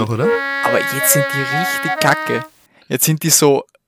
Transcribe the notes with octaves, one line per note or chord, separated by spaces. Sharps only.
C#4 A#4
C#5
D#5
C#5
F#5
F#5
D#4 D#5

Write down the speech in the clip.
Noch, aber jetzt sind die richtig kacke. Jetzt sind die so